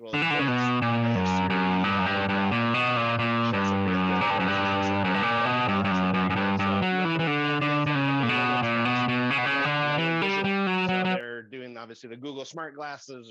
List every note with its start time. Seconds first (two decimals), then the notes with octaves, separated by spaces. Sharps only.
0.14 D3
0.22 E3
0.30 D3
0.39 C#3
0.48 B2
0.82 A#2
1.15 F#2
1.50 F#2
1.84 G2
1.99 F#2
2.06 G2
2.29 G2
2.51 A#2
2.74 B2
2.96 A#2
3.19 A#2
3.53 G2
3.87 F#2
4.21 A#2
4.30 G2
4.39 F#2
4.48 G2
5.04 F#2
5.14 G2
5.23 A#2
5.45 B2
5.68 G2
5.84 G2
5.91 F#2
6.14 F#2
6.30 F#2
6.36 G2
6.59 G2
6.82 F#3
7.05 E3
7.19 E3
7.27 D3
7.61 D3
7.86 D3
7.95 C#3
8.23 A#2
8.29 B2
8.63 A#2
8.85 B2
9.08 B2
9.30 C#3
9.38 B2
9.46 C#3
9.65 D3
9.98 E3
10.22 G3
10.44 G3
10.67 F#3
10.89 F#3
11.05 F#3